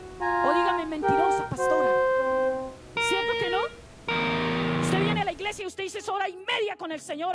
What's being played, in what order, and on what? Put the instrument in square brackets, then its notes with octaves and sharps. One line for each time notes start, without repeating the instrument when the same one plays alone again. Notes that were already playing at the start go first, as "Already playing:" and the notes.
[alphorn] F4 [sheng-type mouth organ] G#5 A#5
[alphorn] G4 [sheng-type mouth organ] A#4 G5
[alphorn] F#4 [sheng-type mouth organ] C5
[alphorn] C4
[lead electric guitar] A#4
E2 A#4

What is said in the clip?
O dígame mentirosa, pastora. ¿Cierto que no? Usted viene a la iglesia y usted dice es hora y media con el Señor